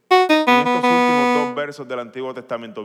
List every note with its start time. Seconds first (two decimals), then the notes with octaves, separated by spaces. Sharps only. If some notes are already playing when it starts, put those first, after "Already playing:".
0.11 F#4
0.29 D#4
0.47 B3
0.65 B3
0.84 B3